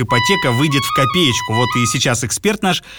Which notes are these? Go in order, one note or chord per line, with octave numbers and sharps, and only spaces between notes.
B5
C#6
D#6
C#6
B5
B5
D#6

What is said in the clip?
ипотека выйдет в копеечку. Вот и сейчас эксперт наш